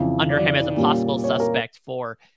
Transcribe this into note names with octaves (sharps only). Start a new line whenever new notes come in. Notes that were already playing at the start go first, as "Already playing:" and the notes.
Already playing: F2 C#3 E3
D5
A#2 G3 A#3 C#4
C#5
A#4